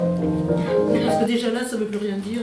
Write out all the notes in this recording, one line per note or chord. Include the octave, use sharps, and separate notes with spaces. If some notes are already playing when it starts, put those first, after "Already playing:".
Already playing: F1 C5 D#5
D#2 D#3
A#1 A#4 D5
G#4 C5
G#2 D#3
A#4 D5
D#5 G5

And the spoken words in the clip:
parce que déjà là, ça ne veut plus rien dire.